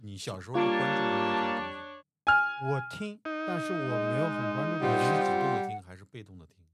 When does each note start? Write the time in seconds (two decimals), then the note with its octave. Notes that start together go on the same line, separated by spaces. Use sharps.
0.55 G3 A#3 D4 F4 C#5 A5
2.27 G#5 F6
3.25 D#4
3.83 G#3
4.81 G3 C4 F4 F#5